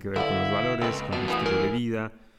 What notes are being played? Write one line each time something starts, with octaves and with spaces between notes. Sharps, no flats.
D3 A3 B3 E4 D5 F5
C#2 C4 A4 B4 D#5
F#2 B2 D4 F#4
C#3 E3 A3 B3
G#4 A#4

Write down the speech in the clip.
que ver con los valores, con el estilo de vida,